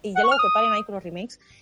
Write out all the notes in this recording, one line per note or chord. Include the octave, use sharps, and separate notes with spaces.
F#5
C#6
F6
D#6